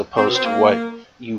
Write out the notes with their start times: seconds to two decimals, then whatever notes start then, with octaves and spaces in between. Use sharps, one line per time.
0.16 C4
0.26 B2
0.35 C4
0.44 A#3